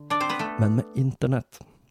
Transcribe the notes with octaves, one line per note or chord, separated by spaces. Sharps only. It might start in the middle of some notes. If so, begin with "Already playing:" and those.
Already playing: D3
D4 D5
C4 C5
B3 B4
A3 A4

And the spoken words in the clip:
Men med internett,